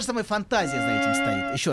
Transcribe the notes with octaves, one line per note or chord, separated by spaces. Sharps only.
C#4 F5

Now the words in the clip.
же самая фантазия за этим стоит. Еще